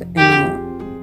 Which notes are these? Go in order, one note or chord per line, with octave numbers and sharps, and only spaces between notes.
G4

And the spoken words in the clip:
あの